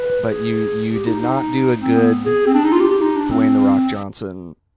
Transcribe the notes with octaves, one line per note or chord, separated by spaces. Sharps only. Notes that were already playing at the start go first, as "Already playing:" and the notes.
Already playing: B4
G#4
G4
D#4
D#4
C4
B3
G#4
C4
D4
D#4
F4
G4
G4
D#4
D4
C4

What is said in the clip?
But you you did not do a good Dwayne the Rock Johnson